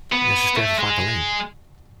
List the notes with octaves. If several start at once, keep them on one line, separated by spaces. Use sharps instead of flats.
B3
A3
G#3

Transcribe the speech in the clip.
ja, ze sterven vaak alleen.